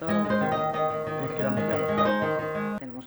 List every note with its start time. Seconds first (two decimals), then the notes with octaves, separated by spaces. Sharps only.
0.08 G#3 D#5
0.25 G#3
0.30 C5
0.41 D#3
0.52 D#5
0.57 D#3
0.73 D#3 D#5
0.90 D#3
1.07 D#3
1.23 D#3
1.39 G#3
1.57 D#3
1.73 D#3
1.89 G#3
1.98 D#5
2.05 D#4 C5
2.22 D#3
2.39 D#3
2.55 G#3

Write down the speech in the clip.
lo, lo, lo, lo Tienes que ir al tenemos que mercado. buscar, sí, tenemos